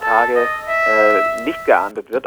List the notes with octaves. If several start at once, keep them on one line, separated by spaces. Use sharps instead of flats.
A4
D#5
E5